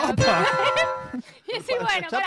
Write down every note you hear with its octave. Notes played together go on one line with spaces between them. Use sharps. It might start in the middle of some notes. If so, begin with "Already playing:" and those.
B2 C5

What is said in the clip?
¡Opa! y decir, bueno, ya pará.